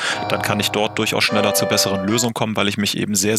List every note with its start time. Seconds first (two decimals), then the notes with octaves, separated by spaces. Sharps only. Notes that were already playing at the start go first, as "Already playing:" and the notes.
0.11 C2 G#2 G5
1.28 B3 C4 D5
2.08 E4